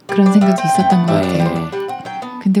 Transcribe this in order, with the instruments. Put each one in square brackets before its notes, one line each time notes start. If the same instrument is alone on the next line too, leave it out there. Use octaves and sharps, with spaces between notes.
[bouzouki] G3
D4 D5
G3 E5
C4 G5
G5
A3
G5
B3 F#5
G3 E5
D4 D5
D5
G3
C5
D4 D5
G3 F#5
C4 F#5
F#3 G5
B3 A5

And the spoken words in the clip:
그런 생각도 있었던 것 같아요. 네. 근데